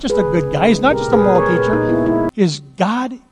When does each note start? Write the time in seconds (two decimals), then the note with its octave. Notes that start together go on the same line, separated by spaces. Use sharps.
0.09 G#3 G#4 B4
0.25 C#3
0.42 C#3
0.58 D#4
0.74 G#3
0.90 A#2 G4 A#4
1.08 A#2 G#4 B4
1.23 B3
1.35 A#4 C#5
1.40 G#3
1.56 A#2 G#4 B4
1.73 A#2 D#4
1.89 B3 E4
2.06 G#3 E4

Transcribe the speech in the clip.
just a good guy, he's not just a moral teacher, he is God